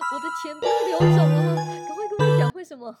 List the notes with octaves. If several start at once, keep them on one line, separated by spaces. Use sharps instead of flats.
B5 E6 F6
A#4 B4 D5 G#5 A5
D#3 F4 B4 G5 A6
G#5
D3 A4 B4 B5 G6